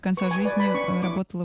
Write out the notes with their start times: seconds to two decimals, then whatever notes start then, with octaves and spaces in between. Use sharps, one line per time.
0.17 B4 C#6
0.31 G#5
0.45 B4 D5
0.60 B5
0.74 C#4 C#6
1.03 E4 D6